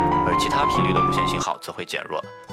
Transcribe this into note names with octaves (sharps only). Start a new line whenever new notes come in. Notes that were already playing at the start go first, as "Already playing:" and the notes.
Already playing: D#2 D3 F3 A#5
B5
C6
B5
C6
F#2 C#3 F3 C#6
D6
C6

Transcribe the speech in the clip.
而其他频率的无线信号则会减弱。